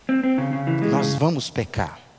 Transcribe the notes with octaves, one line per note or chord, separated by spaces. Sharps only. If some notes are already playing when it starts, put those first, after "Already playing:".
C4
C4
C#3
C#3
E3
G#3
C#3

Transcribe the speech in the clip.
E nós vamos pecar,